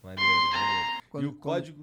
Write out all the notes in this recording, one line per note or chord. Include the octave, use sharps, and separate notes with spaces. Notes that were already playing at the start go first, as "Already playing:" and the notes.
C6
A#5